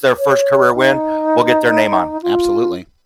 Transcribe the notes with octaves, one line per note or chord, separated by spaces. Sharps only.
C#5
D#4
F4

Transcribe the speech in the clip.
their first career win. We'll get their name on. Absolutely.